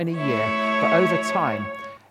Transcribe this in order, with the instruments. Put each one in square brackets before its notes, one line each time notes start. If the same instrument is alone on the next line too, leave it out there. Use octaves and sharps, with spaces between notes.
[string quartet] A3 E4 [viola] C#5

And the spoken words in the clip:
in a year, but over time.